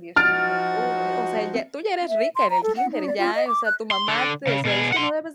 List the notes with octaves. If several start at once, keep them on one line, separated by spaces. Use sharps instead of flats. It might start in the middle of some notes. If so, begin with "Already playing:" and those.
F3 D#4 F#4 F6 A6 D7
E5
C6
A#5
A4
F#5
D#4
D5
F4
D#5
D6
F#6
C6
D3
C#3
B2 G#4
F#5 C6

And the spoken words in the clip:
10 pesos en ese O sea, ya, tú ya eres rica en el kinder, ya, o sea, tu mamá te decía, es que no debes